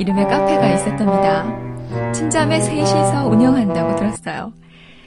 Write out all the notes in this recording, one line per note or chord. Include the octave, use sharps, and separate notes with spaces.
C#3 G3
C#3
B2 G3
A#2
B2 G#3
B2 G3
A#2 E3
A#2 E3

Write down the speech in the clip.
이름의 카페가 있었답니다. 친자매 셋이서 운영한다고 들었어요.